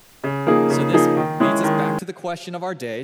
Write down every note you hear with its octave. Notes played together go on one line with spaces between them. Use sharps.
C#3
F3 A#3 D#4 G#4
C#3
F3 A#3 D#4 G#4
D#3
G#3 C#4 E4 G#4
D#3